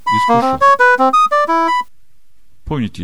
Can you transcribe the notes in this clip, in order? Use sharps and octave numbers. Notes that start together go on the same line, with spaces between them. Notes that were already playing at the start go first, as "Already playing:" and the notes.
B5
A#3
C4
C#5
B4
C4
D#6
D5
E4
B5